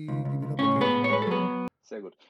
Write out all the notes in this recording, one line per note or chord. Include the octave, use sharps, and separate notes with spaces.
C#2
C#2
C#2
A2 C#4 C#5
G#3
B3 B4
A2
C#5
G#3 B4
A4
F#3 B3 B4
F#3